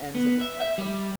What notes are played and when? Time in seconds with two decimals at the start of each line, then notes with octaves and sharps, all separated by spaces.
0.15 B3
0.41 E5
0.61 E5
0.78 G3